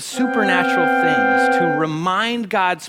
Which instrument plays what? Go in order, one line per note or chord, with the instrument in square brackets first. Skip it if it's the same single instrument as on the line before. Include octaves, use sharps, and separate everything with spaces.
[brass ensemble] B3 C4 F5 G5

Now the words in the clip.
supernatural things to remind God's